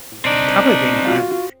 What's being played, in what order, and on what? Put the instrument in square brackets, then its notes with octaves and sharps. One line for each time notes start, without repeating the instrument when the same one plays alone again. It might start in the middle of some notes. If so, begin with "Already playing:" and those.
[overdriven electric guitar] C4 D5 [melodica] D4 D#4
[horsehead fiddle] F4 F#4